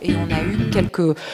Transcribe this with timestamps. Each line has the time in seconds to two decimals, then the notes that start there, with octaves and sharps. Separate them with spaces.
0.08 G2 G3 D4
0.29 A1 G#2 B2
0.58 A#2 D3 G3 A3
0.71 F#1 G#2